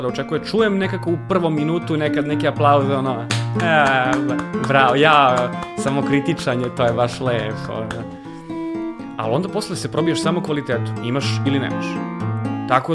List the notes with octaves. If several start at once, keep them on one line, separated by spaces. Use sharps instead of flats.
A#3
F2
A#3
A#2
A#2
G3
A#3
A#2
D4
A#2
A#2
G3
D4
A#2
A3
D3
D4
F3
A3
D3
C#4
F3
F4
A3
C#4
F3
F3
F2
F2
C#3
F3
F2
C#4
E3
E4
A#3
C#4
E3
A#3
A2
E4
G3
A#3
A2
A#3
A2
C#4
F3
A#3
A2
C#4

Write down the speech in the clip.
da očekuje, čujem nekako u prvom minutu nekad neke aplauze, ono, a, bravo, ja, samo kritičanje, to je baš lepo. Ali onda posle se probijaš samo kvalitetu, imaš ili nemaš. Tako